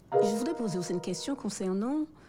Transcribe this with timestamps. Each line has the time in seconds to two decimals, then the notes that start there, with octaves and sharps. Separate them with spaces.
0.12 A#4 B4 D#5 F5 A#5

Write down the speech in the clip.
je voudrais poser aussi une question concernant